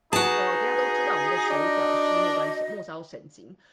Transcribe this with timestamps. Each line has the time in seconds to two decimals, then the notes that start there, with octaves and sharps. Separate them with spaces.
0.13 D#4 F#4 G#4 B4 A5
1.50 D4 D#5